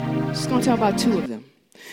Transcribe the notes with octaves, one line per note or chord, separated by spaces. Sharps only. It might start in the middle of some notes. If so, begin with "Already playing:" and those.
Already playing: C3 D#3 A#3 D#4 G4
F2 C#3 G3 A#3 F4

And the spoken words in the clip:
Just going to talk about two of them.